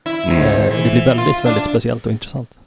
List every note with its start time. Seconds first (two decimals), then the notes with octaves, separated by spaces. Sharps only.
0.06 E4
0.30 G#2
0.71 E3
1.18 F4
1.46 D4